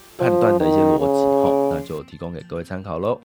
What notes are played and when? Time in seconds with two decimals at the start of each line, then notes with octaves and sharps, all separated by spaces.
0.20 F3
0.61 D#3
1.00 C#3